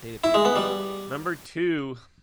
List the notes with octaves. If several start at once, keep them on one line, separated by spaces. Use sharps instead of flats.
E4
G#3
B3
G3